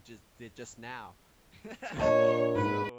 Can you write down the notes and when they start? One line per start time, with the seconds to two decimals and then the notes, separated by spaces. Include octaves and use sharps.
1.99 A#2 D4 C#5 D#5 A5
2.55 G#2 B4